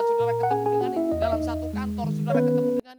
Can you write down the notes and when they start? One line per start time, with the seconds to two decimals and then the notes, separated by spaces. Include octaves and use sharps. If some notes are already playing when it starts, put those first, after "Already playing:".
Already playing: A#4 A#5
0.20 A#2
0.43 F#5
0.51 C#4 G#4 G#5
0.66 G#4 G#5
0.81 A#3 F#4 F#5
0.96 E4 E5
1.12 E2 D#5
1.22 E5
1.33 D#4 D#5
1.42 E2
1.73 G#3
2.03 D#3
2.30 C#5
2.35 B3 C#4 B4